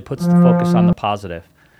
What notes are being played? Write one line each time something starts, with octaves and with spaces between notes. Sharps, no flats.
F3